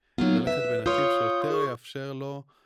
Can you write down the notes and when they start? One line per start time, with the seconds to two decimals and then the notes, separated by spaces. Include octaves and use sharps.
0.18 F#3 A#3 B3 D#4 F4
0.47 B4 E5
0.86 F4 C#5 C6 D#6 G6
1.50 G#4 C#6